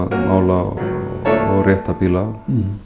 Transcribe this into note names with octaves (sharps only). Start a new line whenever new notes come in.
A#3 C#4 F#4 A#4
C#2 F#3
A3 A#3 D4 A4 C#5 A5